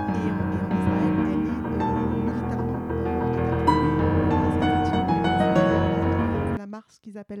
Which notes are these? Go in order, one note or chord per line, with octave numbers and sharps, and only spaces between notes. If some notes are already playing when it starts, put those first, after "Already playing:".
Already playing: G#1 G#5
F#2
D#3
G#1
G#1
F#2
G#1
D#3
D#2
D#3
D#2
E1
E1 A5
D#2
E1
E1
B2
E1
E1
E1
B2
E1
E2
E1
D#3 B5
D#3
F#1
E2
E2 A5
D#3
D#3 F#5
F#1
F#2 F#5
E3 G#5
F#1 F#5
F#2 D#5
E3 C#5
F#1
F#1
F#1
D#2
C#3